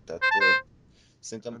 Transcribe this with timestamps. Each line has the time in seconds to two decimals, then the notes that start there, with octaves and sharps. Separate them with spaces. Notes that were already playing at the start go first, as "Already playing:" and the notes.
0.22 C5
0.31 A5
0.41 C5